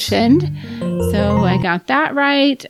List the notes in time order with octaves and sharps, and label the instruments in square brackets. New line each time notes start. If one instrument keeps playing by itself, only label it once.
[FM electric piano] G2
D3
G2
A#3
F3 C5
F2 A#4
C3 C5
C6
F3 A#5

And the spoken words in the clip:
mentioned. So I got that right.